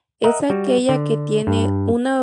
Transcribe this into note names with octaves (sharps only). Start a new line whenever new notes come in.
A#4 D#5 E5 F#5
G3 F#4
D3
G2